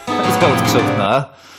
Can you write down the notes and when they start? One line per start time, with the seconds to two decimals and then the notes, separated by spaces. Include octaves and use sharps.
0.07 B3 D#4 E4 G#4 A4
0.23 A2 F#3 B4 C#5 C6
0.40 F2 A2 C3 A#3 B3 G5
0.64 G2 D3 D#4 G4 G#4 C6
0.79 C3 D5 F#5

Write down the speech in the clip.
er hat gesagt, na,